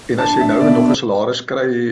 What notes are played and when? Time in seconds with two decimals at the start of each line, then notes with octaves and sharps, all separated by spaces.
0.18 D4 A5
0.40 E5
0.61 B2 D5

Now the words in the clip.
En as jy nou nog 'n salaris kry